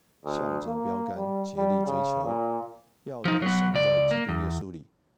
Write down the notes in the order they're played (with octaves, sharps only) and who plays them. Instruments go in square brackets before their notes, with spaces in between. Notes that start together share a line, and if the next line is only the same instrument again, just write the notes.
[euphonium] D2
A#3
G3
G3
C#3
A#2
[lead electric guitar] F3 D#4
F#3 B3
C#2 D5
A#3
E2